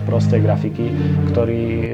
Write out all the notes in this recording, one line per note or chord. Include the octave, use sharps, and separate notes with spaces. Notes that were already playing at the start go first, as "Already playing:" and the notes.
Already playing: G#2 D#3
F#2 D3 F4
F2 D3 D#4